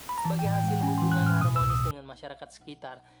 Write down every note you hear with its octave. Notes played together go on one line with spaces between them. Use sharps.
B5
A#5
E3 A5
G5
A2
G5
G#3 F#5
C#4 G#5
C6
E3
F#6
A2
F6
B2 D#6
E6
C2
D#6